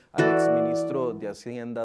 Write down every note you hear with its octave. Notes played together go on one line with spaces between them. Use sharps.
E3 F#4 A4 D5